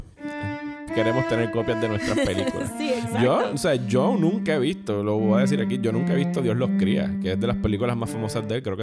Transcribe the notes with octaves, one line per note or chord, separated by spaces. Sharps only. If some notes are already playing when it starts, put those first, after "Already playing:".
D4
E4
E4
E4
A#3
G3
G3
F3
G3
G3
D3